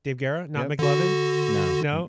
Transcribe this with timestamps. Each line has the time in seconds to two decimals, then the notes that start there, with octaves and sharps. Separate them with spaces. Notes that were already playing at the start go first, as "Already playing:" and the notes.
0.79 D3 F#4